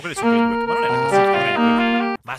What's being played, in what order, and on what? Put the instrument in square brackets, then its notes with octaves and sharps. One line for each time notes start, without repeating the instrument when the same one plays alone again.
[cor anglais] G4
[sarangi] A#3 [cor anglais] A#4
[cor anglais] A#4
[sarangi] G3 [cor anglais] G4
[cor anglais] G4
F4
[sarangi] A#3 [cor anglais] D#4
[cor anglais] F4
G4